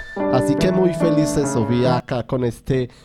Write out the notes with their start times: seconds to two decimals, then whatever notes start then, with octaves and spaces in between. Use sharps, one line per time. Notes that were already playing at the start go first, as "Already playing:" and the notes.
Already playing: A6
0.16 G3 D4
0.58 E3
1.00 A3 D4
1.43 C#3
1.85 E3